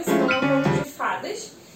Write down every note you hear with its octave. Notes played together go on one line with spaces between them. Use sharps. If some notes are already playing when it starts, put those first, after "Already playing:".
F3 G#3 A3 C#4 E4 F4
F6 B6 C#7 D#7 F#7
D3 C#4 D4
D#2 C#3 F3 G3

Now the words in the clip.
isso não é um conto de fadas.